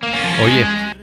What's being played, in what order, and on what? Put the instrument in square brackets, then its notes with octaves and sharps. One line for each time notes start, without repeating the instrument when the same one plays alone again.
[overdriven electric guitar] A#3
C#4
F3
C#4
G#3